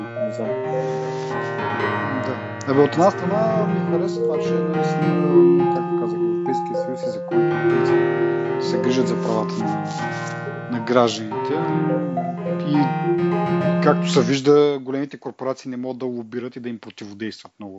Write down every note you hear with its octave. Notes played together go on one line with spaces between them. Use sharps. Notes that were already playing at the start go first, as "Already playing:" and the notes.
Already playing: A#2
D#5
C3 D#5
D#3
C5
C3
C3 C5
A#2 C6
G#2 A#5
A#2
G#2
A#5
D#5
G#4
A#2 G#4
A#2
G#4
C3
F3
D#3 G#4
F3
G#4
F3
G#3 F4
A#4
G#3
F3 A#4
D#3 A#4
F3 F4
F4
F3 G#5
F4
F4
G#5
C5
C5
D#3 F4
A#2
F4
C3
A#2 F4
F4
C3 G#5
F3
C5
G#3
F3 C5
C6
D#3 G#5
G#5
A#2
C6
G#4
A#5
F5
C3 A#5
D#3
A#5
F3
C5
F5
G#3
F3 C5
D#3 A#5
F4
F3
G#3 G#5
F3
F3 D#5
G#4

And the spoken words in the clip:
не знам. Да. Абе, от една страна ми харесва това, че наистина, както казах, Европейския съюз и законите по принцип се грижат за правата на, на гражданите и и както се вижда, големите корпорации не могат да лобират и да им противодействат много,